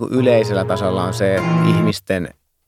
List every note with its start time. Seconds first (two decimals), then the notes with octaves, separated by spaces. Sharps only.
0.17 A#2 G#4 A#4 C5
0.69 E4
1.37 D#3 E3 C#4 D#4 F4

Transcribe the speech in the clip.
kuin yleisellä tasolla on se, että ihmisten